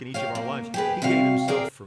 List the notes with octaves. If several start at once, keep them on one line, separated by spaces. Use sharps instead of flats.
G4 C#5 F5
A#3
G4 G#4 B4
C3 G3 F#4 F5
G#4 A#4 D5 F5 G5